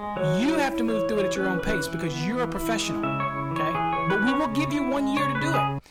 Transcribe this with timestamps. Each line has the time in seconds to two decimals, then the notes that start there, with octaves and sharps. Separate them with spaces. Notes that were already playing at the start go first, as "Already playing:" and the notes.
Already playing: G#3
0.16 F#3 C#5
0.40 E4
0.64 E4
0.88 E3 C#5
1.12 E3 C#5
1.35 C#4 B4
1.59 E3 B4
1.84 E3
2.07 B3
2.32 E3
2.55 E4
2.79 G#3
3.03 C#3 E5
3.20 C#5
3.27 E4
3.51 E3
3.56 C#5
3.75 E3 G#4
3.93 C#5
3.98 E3
4.10 B4
4.22 C#4
4.28 C#5
4.46 C#3
4.70 E4
4.94 G#3
5.17 C#3 C#5
5.35 B4
5.41 C#3
5.54 G#4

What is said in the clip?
you have to move through it at your own pace because you're a professional. Okay? But we will give you one year to do it.